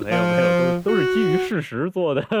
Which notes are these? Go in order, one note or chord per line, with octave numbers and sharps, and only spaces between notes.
F3
F#4